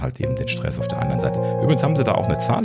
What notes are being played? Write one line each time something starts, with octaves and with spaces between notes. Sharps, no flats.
A#2 C5
F3
A#2 C#5
G#5
G5
F3
A#4
A#2 C5
C5
F3 C#5
A#2 C#5
E5
F3 G#5
G#5